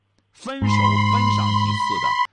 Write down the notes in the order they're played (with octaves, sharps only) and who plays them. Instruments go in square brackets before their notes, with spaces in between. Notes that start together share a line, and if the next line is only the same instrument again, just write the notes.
[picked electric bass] G#2 [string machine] B5 C6